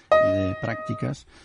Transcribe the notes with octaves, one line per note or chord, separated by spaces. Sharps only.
D#5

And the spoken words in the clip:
y de prácticas